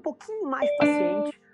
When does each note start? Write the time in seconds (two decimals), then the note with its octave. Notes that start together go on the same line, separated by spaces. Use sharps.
0.62 D5
0.81 D4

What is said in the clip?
pouquinho mais paciente